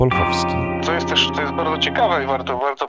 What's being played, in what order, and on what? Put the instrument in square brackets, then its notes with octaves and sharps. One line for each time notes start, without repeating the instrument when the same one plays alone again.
[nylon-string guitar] F2 [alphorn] C#3 [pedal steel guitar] D#4 F4 D6 [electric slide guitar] G4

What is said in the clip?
Olchowski. Co jest też to jest bardzo ciekawe i warto, warto